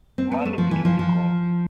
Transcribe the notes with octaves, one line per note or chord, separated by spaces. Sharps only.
C4
B3
A3
F3
E3
F3
F3